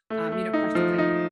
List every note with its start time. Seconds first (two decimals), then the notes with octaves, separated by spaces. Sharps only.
0.10 A3
0.32 A3
0.53 D#4
0.75 F3
0.98 D#4